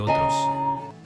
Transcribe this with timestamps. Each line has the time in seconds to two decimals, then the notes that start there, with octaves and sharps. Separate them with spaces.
0.07 C#3 D#5 G#5 A#5